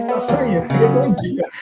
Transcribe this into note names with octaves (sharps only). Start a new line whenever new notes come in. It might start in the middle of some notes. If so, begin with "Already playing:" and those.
Already playing: G#3 A#3
B3
D#2 A#3
C#3 F#3
B3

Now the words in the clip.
está saindo redondinha.